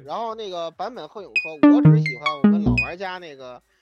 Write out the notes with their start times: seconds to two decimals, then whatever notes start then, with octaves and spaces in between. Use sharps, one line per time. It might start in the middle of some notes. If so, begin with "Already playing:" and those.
1.36 D#7
1.63 D4
1.85 D#3
2.06 C7
2.26 C#6
2.44 G#3
2.66 B1
2.78 D#7